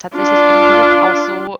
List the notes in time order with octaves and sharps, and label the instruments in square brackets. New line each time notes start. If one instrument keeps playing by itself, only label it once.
[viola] D4 F4